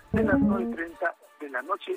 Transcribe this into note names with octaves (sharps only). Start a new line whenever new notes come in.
A3
D4
C#4
G#3
A#3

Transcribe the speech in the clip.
de las 9.30 de la noche.